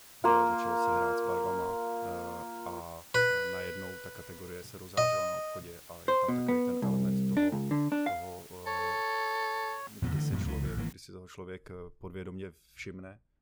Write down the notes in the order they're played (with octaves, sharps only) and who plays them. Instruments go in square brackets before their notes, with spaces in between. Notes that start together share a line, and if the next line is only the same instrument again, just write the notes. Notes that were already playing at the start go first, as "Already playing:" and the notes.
[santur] A#3 F4
[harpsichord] B4
D#5
[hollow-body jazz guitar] C5
B2
B3
C2
D4
C#2
D3
D4
F5
[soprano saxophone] A4 [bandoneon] C#5
[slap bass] E2 A#2
D3 E3 A3
F#2 A#2 F3 G3
C#2 C#3 E3
A1
G#1 E3 A#3